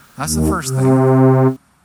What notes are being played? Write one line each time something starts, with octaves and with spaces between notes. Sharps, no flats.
D#2
C3